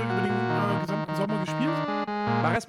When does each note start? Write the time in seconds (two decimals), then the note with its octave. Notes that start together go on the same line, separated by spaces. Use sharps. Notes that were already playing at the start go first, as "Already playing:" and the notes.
Already playing: A#2
0.10 F#4
0.29 A#2
0.50 D#3
0.69 D#3
0.88 D#3
1.08 D#3
1.29 D#3
1.48 D#3
1.67 D4
1.88 G#3
2.08 G#3
2.27 A#2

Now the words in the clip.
über den äh, gesamten Sommer gespielt. Mach erst